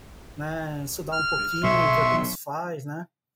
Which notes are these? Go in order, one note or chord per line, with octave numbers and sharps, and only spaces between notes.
F6
B1 E5 C6 C#6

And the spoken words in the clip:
né, estudar um Perfeito. pouquinho, ver como se faz, né?